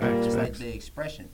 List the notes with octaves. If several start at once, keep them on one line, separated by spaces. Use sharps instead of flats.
A#2 G3 A#3